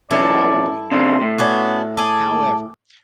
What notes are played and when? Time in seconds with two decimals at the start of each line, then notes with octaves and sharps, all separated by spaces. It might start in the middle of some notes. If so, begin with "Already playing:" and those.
0.11 B1 E2 C#4 E4 A4 D5
0.91 C#3 C4 D4 C6
1.21 A2
1.38 B3 C#4 D4 F#4
1.97 G#4 A4 D6